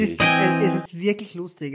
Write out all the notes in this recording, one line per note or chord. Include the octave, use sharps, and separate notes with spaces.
E3 C4 D#5 G5 G#5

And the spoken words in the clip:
es ist, es ist wirklich lustig.